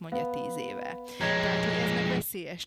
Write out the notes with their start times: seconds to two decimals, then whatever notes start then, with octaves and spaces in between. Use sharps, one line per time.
0.12 B3 F5
1.20 F2 G#3 C#5 A#5 G#6